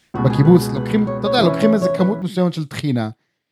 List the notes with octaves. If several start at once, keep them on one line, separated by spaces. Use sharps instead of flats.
C#2 B2 G#3 F#4
G#4
B4
G#4
B4
C#5
C#5
E3 C#4 E4 B4
C#5
C#5
C#5
B4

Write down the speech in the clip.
בקיבוץ, לוקחים, אתה יודע, לוקחים איזה כמות מסוימת של טחינה,